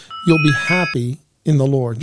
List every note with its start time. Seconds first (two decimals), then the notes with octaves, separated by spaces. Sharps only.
0.11 E6
0.30 D#7
0.48 G#6
0.67 C#7